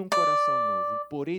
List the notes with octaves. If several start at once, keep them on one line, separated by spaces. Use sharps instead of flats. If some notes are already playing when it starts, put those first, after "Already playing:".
D5